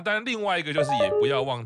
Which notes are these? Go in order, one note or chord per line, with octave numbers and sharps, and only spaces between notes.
D5
G#5
D5
G#4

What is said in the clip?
当然，另外一个就是也不要忘。